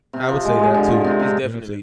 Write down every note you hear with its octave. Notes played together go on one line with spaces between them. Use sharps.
C3
F3
G#3
G#3
D3
F3
C3
C3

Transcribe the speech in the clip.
I would say that too. It's You know what I'm definitely?